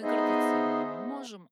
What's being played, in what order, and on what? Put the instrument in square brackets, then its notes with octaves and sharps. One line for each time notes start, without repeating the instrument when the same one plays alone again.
[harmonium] B3 D#4 G#4 C5 D#5 E5